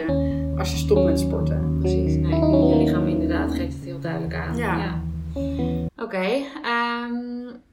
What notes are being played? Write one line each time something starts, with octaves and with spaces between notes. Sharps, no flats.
D#2 C#4
D#2
D#2
D#2
F#3 C#4
D#2
D#2
D#2
F#3
D#3
D#3 E4
D#4
F#3 C#4
B3
D#3 A#3
F#3
D#2
D#2
C#3
C#3
E3
D#2
E3
E3
D#2
D#2
D#2 C#4
E3 B3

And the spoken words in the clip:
je, als je stopt met sporten. Precies, nee. Je lichaam inderdaad geeft het heel duidelijk aan. Ja. Oké, ehm,